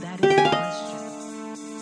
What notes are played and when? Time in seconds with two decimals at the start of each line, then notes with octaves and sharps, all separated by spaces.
0.23 G4
0.30 G5
0.38 G#5
0.45 F5
0.52 D#5